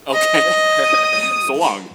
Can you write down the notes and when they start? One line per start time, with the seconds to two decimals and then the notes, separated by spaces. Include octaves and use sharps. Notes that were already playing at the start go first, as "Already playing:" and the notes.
0.14 D#5
0.84 D#6